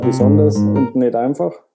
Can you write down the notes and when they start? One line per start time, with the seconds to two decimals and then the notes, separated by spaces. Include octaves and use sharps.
0.02 C3
0.20 G#2
0.55 G#2
0.76 A#4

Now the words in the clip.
besonders und nicht einfach.